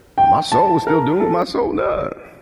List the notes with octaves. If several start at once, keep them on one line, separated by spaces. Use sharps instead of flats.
G5
A5
A#4
A4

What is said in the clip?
my soul was still doing what my soul does.